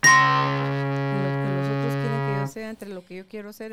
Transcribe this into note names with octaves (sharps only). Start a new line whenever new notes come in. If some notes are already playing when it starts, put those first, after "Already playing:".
C#3 C6 A#6